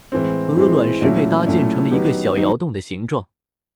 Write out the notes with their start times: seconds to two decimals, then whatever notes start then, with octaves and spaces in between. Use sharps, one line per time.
0.12 A2 E3 G#3 C4
0.57 A2 E3 G#3 C4
1.01 A#2 F#3 A3 C#4 E4
1.46 A#2 F#3 A3 C#4 E4
1.91 D#3 F#3 B3 D#4 G4
2.37 D#3 F#3 D#4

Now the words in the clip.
鹅卵石被搭建成了一个小窑洞的形状，